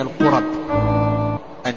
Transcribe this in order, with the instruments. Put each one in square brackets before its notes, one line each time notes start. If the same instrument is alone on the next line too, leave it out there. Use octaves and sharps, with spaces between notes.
[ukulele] D#4
[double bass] A1 D4